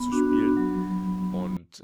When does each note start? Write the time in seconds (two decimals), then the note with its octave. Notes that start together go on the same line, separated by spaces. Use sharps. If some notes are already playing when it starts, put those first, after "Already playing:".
Already playing: B3 B5
0.12 D4 F#4
0.57 F#3